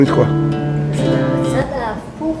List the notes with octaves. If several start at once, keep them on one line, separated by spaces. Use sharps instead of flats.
D3 E4
D3
C3 D4
E4
D4
C3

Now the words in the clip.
לתקוע. וזה גם בצד ההפוך